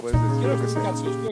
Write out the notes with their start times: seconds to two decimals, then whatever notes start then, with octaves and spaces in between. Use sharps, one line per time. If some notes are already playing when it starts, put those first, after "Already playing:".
0.13 A#2 D#4
0.28 C#3
0.44 G4
0.60 G#3
0.75 D#4
0.91 C#3
1.06 G4